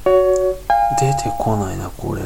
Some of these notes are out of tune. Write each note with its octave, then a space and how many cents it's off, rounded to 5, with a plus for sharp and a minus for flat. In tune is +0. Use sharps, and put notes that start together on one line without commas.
F#4 +0 C#5 +25
F5 +0 G#5 -40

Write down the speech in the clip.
出てこないな、これ。